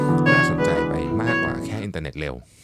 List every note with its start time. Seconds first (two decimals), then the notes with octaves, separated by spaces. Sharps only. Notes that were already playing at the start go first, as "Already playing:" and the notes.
Already playing: D3 F#3 B3
0.09 E2
0.26 D4 C#5
0.43 F#4
0.59 G#3 B4
0.76 E3
0.93 B3
1.10 A2
1.26 F#3 C#5
1.43 A2
1.60 C#4